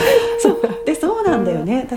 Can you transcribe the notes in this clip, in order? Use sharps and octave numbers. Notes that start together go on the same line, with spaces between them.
A#4
A#3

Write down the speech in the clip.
そうでそうなんだよね。